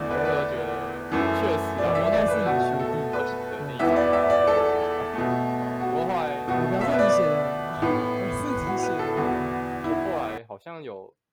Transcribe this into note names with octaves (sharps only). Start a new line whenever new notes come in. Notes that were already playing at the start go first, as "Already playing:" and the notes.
Already playing: E2 D3 A3 D5
B4
D5
B4
F#2 E3 A3
D5
E5
D5
B4
B2 A3 F#4
A4
B4
E2 E3 B3 E5
D5
E5
D5
A4
B2 A3
F#4
B2 A3 F#4
E5
B4
D5
A2 E3 B3
B4
F#4
B4
A4
E2 D3 B3 F#4
E4